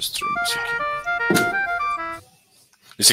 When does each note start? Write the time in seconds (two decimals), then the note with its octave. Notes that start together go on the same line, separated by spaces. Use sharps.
0.22 D6
0.36 F5
0.49 A#4
0.67 A#4
0.80 D5
1.06 F5
1.19 A#4
1.34 F5
1.53 G5
1.67 F5
1.80 D6
1.98 E4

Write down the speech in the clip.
stream, esse aqui. Esse